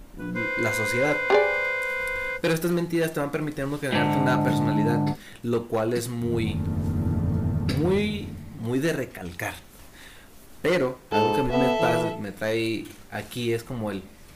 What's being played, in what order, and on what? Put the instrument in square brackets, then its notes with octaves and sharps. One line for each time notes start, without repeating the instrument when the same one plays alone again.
[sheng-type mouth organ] B4
B4 C5
[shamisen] G4 G#4 D5
[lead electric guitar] G#2 D3
[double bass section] F#1 E2 A2 D3 D#3 A3
[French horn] G#2 [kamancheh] A4
[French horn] B3 [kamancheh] A4 E5
[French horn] E3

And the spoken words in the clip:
la sociedad. Pero estas mentiras te van permitiendo generarte una personalidad, lo cual es muy, muy, muy de recalcar. Pero algo que a mí me, me trae aquí es como el,